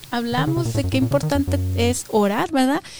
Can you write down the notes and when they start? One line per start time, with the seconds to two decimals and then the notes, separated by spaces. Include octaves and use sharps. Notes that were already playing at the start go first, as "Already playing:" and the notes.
0.38 D#3
0.47 C#3
0.57 C3
0.65 A#2
0.75 A2
0.84 F#2
0.93 A2
1.02 A#2
1.11 C#3
1.23 D#3
1.35 F2
1.47 F#2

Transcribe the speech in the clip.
Hablamos de qué importante es orar, ¿verdad?